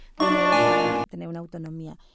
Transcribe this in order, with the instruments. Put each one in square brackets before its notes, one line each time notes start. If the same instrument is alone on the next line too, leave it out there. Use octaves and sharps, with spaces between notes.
[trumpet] D4 [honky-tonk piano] D#4 D5 [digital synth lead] C#6
[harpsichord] A1 A#2 F4 [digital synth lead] G#5